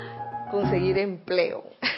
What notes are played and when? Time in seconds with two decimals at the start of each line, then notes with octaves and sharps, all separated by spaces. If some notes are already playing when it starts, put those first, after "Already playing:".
Already playing: A#2 A#3
0.17 G#5
0.32 G#5
0.47 F#5
0.62 C#2 C#3 F#3 G#5